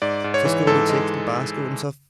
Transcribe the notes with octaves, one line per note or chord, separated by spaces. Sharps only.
G#2 D5
G#2
C#5
E3
G#2 A4
G#3